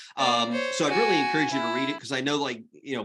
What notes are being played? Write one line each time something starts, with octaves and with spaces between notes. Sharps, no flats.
A#3 D5
C5 C#5
F#4 G#5
E4